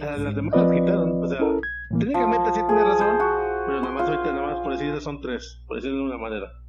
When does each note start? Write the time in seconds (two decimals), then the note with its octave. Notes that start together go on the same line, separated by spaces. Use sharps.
0.15 C2 G#2
0.28 G#2
0.53 F3 C4 F4 B4 D5 D#5
1.40 C#4 E4 A4 A#4
1.63 G#6
1.91 A2 E3 A#3
2.14 F3
2.69 G#4
3.01 C5
3.20 F#4
3.83 C6
3.99 F4